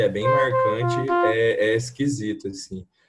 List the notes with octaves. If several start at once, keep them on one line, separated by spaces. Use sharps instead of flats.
C5
C5
F4
F4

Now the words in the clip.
é bem marcante é, é esquisito assim,